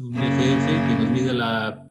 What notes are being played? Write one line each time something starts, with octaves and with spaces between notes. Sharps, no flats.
F#2 C#3 A#3